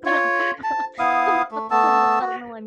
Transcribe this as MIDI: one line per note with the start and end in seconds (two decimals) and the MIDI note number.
0.05 0.51 65
0.05 0.51 73
0.64 0.85 81
0.99 1.42 59
0.99 1.42 64
0.99 1.42 77
0.99 1.42 87
1.51 1.67 57
1.70 2.19 57
1.70 2.19 59
1.70 2.19 81
1.70 2.19 88
2.21 2.36 66